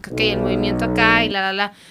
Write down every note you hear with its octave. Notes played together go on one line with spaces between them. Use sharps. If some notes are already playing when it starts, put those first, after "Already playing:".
B1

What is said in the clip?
que el movimiento acá y la, la, la,